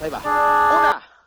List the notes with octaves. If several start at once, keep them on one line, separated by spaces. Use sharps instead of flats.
D4 G#4 D5